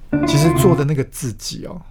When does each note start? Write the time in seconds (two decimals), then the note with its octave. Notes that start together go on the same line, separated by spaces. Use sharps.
0.13 D2 D4
0.23 F4
0.28 E4
0.34 D2
0.45 F4
0.55 C3 F4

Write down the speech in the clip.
其实做的那个自己哦，